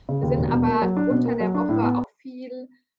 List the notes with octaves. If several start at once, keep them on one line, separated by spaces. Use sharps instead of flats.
C#3
D#2
E1
B2
A#3
F#3
D4
B2
A#3
F#3
D4
A2
B3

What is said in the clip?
wir sind aber unter der Woche auch viel